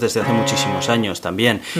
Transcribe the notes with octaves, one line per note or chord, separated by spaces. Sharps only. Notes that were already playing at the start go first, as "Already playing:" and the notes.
C#3 C4 C#4 G#4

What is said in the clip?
desde hace muchísimos años también.